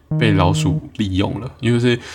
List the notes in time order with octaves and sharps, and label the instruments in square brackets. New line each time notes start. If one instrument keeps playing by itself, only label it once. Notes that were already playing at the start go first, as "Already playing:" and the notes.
[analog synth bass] D#3